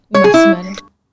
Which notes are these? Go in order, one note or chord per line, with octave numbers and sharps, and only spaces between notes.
C#5
G#4
E4